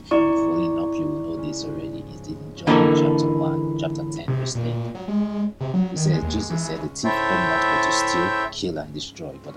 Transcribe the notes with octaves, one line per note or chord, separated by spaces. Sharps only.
E4 D5 C#6
D3 E3 A#3 D#4 A4
C3
A#2
F#3
G#3
C3
F#3
D#3
D#2
E3
E4 A4 C5 C#5 E5 G5